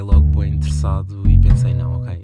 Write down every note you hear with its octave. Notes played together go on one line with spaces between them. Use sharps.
D2
F1
B2